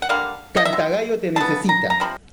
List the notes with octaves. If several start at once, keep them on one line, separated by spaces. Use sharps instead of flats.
F#5
D3 G3 A#3 F5
D#5
E5
B2 G#3
C#3 E3 B3 A5
A#5
A#5
C3 F3 B5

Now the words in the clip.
Cantagallo te necesita.